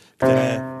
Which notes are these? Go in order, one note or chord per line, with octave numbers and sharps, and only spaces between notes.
C3